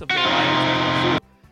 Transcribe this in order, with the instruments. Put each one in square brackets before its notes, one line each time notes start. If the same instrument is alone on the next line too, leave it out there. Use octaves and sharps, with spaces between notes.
[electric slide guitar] F#4
F4
F2 C3 F3 C4 D#4